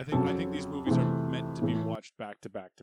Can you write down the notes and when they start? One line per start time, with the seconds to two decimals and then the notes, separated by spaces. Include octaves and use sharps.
0.12 F2 C#3 F#3 A4
0.87 F2 C3 E3 A3
1.62 A2 E3 A3